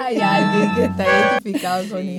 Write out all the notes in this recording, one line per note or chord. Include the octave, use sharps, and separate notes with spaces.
D#3 F#3 G3 E4 A5 E6
F#2
B4 C#5 D5 G5 F#6 G#6